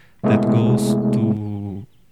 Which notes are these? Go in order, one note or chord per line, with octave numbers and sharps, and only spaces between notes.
C3 G#3 A3 B3 E4 G#4